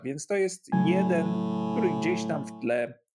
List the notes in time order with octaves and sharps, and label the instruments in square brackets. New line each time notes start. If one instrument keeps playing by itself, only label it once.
[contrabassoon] A2 [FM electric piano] C#3 F#3 G#5